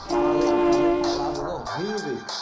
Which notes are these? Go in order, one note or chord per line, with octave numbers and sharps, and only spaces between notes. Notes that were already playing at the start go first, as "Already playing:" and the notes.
D4 F4